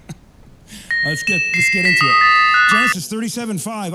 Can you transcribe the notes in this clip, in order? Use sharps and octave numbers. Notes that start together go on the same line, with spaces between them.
A#6
E7
C7
B6
D#6
A6
F#6
D6